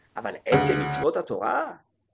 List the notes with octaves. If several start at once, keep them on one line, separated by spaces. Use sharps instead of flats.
D2 C#3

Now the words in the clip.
אבל עצם מצוות התורה